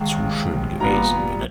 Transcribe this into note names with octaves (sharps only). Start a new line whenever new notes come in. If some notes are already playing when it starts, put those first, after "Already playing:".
Already playing: C#2 C3 D#3 G#3
A#2 G3 B3 A#5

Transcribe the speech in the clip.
zu schön gewesen, wenn er